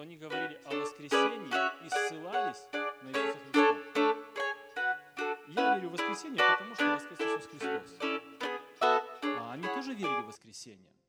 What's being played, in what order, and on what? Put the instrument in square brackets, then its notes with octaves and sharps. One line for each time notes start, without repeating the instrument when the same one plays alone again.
[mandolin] C#4 F#4 B4
D4 A4 C#5
C#4 G#4 B4 D5
C#4 F#4 C#5 E5
G#4 D5 F#5
G#4 C#5 F#5
D4 G#4 D5 F#5
A3 C#4 G#4 C#5
D4 A4 C#5 G#5
A3 D4 A4 C#5
G#4 C#5 G#5
F#4 B4 F#5
D4 F#4 A4
C#4 E4 B4 F#5
E4 G#4 D5
F#4 B4 D5 A5
B3 D4 G#4 D5
E4 A4 D5 G#5
A3 C#4 F#4
C#4 E4 A4 D5
B3 D4 G#4
B3 F#4 A4 E5
D4 G#4 C#5
E4 G#4 C#5 F#5
G#4 D5 G#5